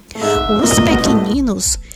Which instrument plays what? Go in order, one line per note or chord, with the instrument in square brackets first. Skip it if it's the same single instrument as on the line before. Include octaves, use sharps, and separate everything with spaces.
[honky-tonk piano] A3
[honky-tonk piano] G#2 G#3 [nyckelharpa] E5
[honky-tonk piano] A#2 A#3 [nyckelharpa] D#5
[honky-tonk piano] A#2 A#3
B2 B3
A2 A3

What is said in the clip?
Os pequeninos